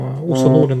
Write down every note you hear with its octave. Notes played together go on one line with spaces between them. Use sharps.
C3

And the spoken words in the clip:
э, установлена